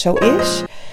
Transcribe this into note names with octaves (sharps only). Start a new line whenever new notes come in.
C#5
A#2 F3 G#3 C5 D#5
C5 D#5